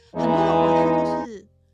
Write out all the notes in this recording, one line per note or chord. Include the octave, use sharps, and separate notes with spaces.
E2 E3 G#3 D#4